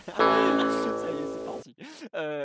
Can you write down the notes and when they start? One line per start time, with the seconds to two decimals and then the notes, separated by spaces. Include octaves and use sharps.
0.19 A1 A2 E3 A3 C#4